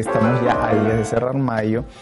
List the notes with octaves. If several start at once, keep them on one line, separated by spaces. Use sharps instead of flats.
C4 F4 G4 A4 C5 C#5
C4 G4 B4 D5 E6
D4 D#4 C#5 D#5 E5 C6
A3 A#3 D#4 F4
E5 F#5